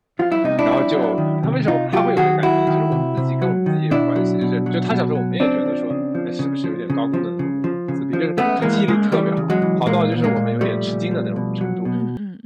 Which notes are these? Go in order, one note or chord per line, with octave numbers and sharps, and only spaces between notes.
F3 F4
E4
C3 D#4
D4 E4
F3
F#3
D#3
C3
C3 D#4 F4
F#3 F4 G4
D#3 F#4 G#4
F#3 E4 F#4
D#3
C3
C3
F#3
D#3
B2 D4 E4
F#3
B2
F#3
B2
F#3
C#3 C4 D4
F3
C#3
F3
C#3
F3
C#3
F3
C#3
F3
C#3
F3
C#3 A3 B3
E3 G#3 A#3
C#3 G#3 A#3
E3 G3 A3
C#3
F#3 G#3
E3
A#2 G#3 A#3
F3
G#3 A#3
A#2
F3 G3 A3
A#2
F3
B2
F#3
B2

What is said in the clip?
啊。然后就他为什么他会有这个感觉呢？其实我们自己跟我们自己也有关系，就是就他小时候我们也觉得说，哎，是不是有点高功能的那种自闭？就是他记忆力特别好，好到就是我们有点吃惊的那种程度。嗯嗯。